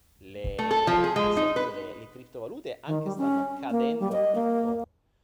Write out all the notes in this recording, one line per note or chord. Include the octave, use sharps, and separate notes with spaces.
A3
A4
F3
G#4
G#3
D#4
B4
D#3
G3
C#4
A#3
G3
D#5
A#3